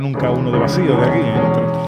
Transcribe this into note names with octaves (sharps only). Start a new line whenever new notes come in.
D2 C#3 E3 G#3
D2 C#3 E3 G#3
E2 B2 G#3 C#4
E2 B2 G#3 C#4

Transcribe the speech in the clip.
nunca uno de vacío de aquí, ¿eh? nunca, nunca.